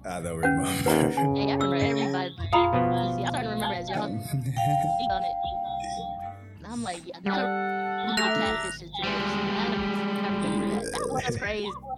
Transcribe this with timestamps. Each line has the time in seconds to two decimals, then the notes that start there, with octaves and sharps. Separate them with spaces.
0.43 C#4 B4 F#5
0.86 D#2 B4 F#5 A#5
1.17 C#3 G#5
1.61 E6
2.53 F4 G#4 F5 A#5 B5 D#6
2.73 B2 F3 B3
4.57 F5 G5
7.26 G3 A4 F#5
8.17 A3 D4 A#4 E5 F#6 A#6 F7
9.03 G3 G#3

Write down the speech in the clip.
I don't remember. Hey, I remember everybody. You see, I'm starting to remember as y'all speak on it. I'm like, yeah, now I remember the catfish situation. Now I remember that. That was crazy.